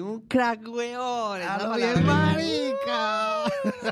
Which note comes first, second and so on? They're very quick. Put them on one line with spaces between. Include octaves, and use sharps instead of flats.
E3 G2 G3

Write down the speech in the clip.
un crack, weón. esa ¡A lo palabra bien, me- marica!